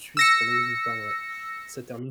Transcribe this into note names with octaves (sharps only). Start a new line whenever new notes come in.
E6 A#6 C#7